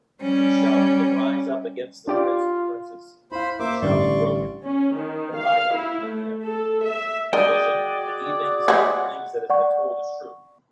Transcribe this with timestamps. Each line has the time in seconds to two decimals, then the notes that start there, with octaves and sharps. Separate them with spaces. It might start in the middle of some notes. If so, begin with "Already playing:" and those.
0.22 G3 C#4
2.08 D4 F4 G4 D5
3.32 E4 C5 F5 B5
3.60 A#3 C5 E5 D6
3.82 A1 D3 G3 D5 C6 C#6
4.65 C#4
4.97 D#3
5.37 F5
5.76 E4
6.07 A3
6.43 A4
6.85 E5
7.33 G#3 D4 F#4 G#4 A#4 D5 D#5 G5
8.68 G#3 E4 F#5
9.50 D5 F#5 C#6